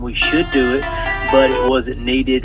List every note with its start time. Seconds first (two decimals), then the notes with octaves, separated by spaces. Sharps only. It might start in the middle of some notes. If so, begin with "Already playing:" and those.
0.22 F4
0.52 F4
0.82 E4
1.06 G4
1.28 A4
1.51 B4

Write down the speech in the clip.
We should do it, but it wasn't needed.